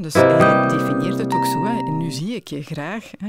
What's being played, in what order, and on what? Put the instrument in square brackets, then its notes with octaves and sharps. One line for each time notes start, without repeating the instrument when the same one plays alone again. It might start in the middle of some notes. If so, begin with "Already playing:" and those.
[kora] C3 A#3 E4 [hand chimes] B4 D#5
[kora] G3 [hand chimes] B4 D#6 G6
[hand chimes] A#5